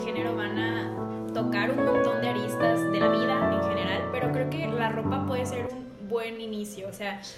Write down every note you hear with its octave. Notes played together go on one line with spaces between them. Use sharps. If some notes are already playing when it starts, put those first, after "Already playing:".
Already playing: F#3 A3 B4
A2
A2
A3
B2
A3 C#5
B4
C#5
B2
E3 D5
A3 D5
F#2 E5
F#2
D3
A3
G2